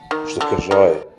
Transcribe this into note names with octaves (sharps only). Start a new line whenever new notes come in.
D#3
D3
D#3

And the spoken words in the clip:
Što kaže ovaj,